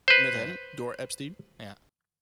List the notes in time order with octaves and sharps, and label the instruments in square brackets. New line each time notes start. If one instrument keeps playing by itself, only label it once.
[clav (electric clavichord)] B4 C5